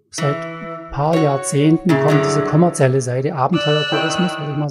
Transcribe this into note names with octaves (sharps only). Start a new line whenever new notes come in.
E3
F#4 C#5
A#2 C#3 E4 G#4 E5
G2 D3 F#3
D5 D6 E6 F#6
D#3 E4 C#5 G5